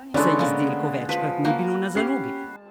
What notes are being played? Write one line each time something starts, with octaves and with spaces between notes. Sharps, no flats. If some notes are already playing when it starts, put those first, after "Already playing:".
D3 G#3 B3 C#4 D4 F#4 A4 D5
A#3 C#4
F3 B4
A#3 F#4
C#4 G4 C7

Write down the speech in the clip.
saj izdelkov večkrat ni bilo na zalogi.